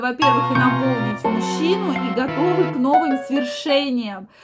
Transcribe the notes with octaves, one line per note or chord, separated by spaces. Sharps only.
B2 F4 A5 A#5 C#6 G#6
C3 G#5 C6 C#6 G6
D5
F#3 C4 F#4 A#4 A5
F5 E6
D#3 E4 F4 A4 B4
F#5
C#5
D5
G5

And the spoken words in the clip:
во-первых, и наполнить мужчину, и готовой к новым свершениям.